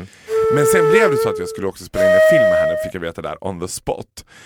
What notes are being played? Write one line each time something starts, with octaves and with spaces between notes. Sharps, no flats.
A4
D#5